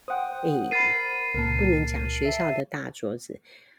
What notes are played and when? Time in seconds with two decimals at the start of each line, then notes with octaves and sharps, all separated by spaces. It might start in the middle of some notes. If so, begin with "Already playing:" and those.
0.08 C5 F#5 G5 D#6
0.71 A#4 B5 A6 C7 D#7
1.34 C#2 A#2 A#4 A5
2.25 E5 A5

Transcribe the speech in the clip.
诶，不能讲学校的大桌子。